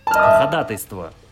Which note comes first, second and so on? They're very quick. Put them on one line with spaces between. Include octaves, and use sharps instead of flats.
A5 F6 D#5 D#6 E5